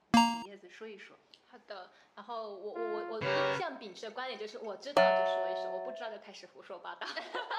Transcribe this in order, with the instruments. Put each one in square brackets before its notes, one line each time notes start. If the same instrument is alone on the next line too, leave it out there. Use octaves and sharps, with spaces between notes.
[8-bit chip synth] A#3 A#5
[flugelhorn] F4
[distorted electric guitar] C#3 A#4 [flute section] G4 C#5 [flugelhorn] B4
[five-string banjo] F#3 [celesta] E5 A6